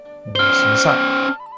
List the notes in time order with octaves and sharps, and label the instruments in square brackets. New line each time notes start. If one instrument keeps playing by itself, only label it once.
[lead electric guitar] C#4 C5 [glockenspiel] F6 G7